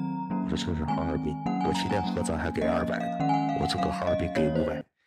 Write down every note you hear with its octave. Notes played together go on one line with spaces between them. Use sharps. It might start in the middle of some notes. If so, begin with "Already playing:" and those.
Already playing: D#3 F#3 C4 A#5
D#3 F#3 A#3 C#4
D#3 G#3 C4 G#5
F#3 A#3 C#4 F#5
G#5
A#5
G#5
F#3 A#3 C#4
F3 A#3 C#4 D#5
F5
D#3 G#3 C#4 F#5
G#5
F#5
F5
F#5
F#3 C#4 F5
D#5
D#3 A#3 C#4 C#5
C5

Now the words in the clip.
我说这是哈尔滨，搁七天河咱还给二百呢。我这搁哈尔滨给五百。